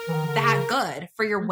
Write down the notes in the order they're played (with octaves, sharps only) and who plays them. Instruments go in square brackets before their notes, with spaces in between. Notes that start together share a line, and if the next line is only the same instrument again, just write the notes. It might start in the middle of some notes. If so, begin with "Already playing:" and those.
Already playing: [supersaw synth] A#4
[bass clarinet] E3
D#3
D3
C#3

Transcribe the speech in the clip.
that good for your mm-hmm.